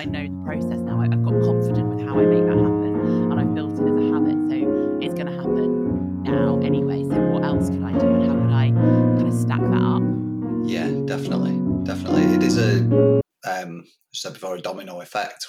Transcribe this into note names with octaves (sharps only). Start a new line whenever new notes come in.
F#2
F3 A#3
A#2
F3 G#3
G#2
F3 G#3 D#4
G#2
F3 A#3
G#2
D#3 G#3 B3
D#3
G#3 C#4 F4
F3
G#3 B3 F#4
F#2
C#3 F3 A#3 C#4
C#3
F3 G#3 D#4 G#4
F#2
F3 A#3 C#4
A#2
F3 B3 D#4
A#2
F#3 B3 F#4
D#3
A#3 F4
C#3
F#3 B3
F#2
D#3 F#3 B3 F4
A#2
G#3 C#4